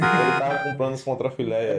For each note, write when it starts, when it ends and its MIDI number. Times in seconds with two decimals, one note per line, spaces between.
0.02 0.38 65
0.02 0.38 66
0.02 0.38 68
0.02 0.38 70
0.02 0.38 87
0.50 0.71 79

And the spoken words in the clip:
Ele tava comprando os contrafilé.